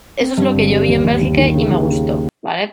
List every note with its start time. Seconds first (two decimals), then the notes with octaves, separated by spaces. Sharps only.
0.21 C4
0.38 G2
0.54 G1
0.71 G3
0.88 D#2
1.04 D#2
1.21 D#2
1.37 D#3
1.55 C#3
1.71 D#2
1.88 C#3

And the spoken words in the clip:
eso es lo que yo vi en Bélgica y me gustó, ¿vale?